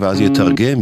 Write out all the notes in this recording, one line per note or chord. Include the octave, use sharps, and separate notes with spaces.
C#3